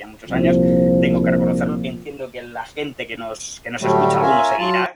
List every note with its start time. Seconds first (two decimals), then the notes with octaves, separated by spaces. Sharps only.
0.29 C2 A#2 F3
3.81 A2 D3 F#3 G3 A3
4.22 C#4 F4 A#4 E5 G#5
4.59 F#3 F4 A5